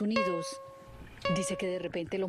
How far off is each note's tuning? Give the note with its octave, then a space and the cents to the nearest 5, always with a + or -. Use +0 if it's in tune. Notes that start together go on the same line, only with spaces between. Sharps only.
C#5 -40
C#5 +5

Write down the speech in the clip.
Unidos. Dice que de repente los